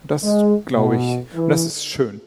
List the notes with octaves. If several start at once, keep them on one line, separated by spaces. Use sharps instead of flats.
G#3
B2
E3